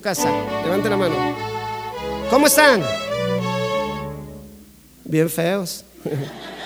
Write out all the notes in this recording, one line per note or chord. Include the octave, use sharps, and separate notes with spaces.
A1 G#2 F#3 A3 B3 D4
D4 F#4
C#2 B2 G#3
D4 F#4
A1 A2 G#3 F#4 A4
C#2 C#3 E3 G#3 G#4 B4
A4 C#5
G#2 E3 G#3 A4 C#5
C#5 E5
B1 B2 F#3 B4 D5
A4 C#5
D2 D3 G#3